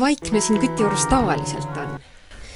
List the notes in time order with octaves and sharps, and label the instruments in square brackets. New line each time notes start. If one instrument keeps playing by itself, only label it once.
[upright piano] E3
[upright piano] F#3 [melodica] E4
[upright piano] E3
[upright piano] D3 [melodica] G4 A#4
[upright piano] C#3
[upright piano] D3 [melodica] F#3
[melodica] C#4 F#4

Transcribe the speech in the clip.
vaikne siin kütiorus tavaliselt on?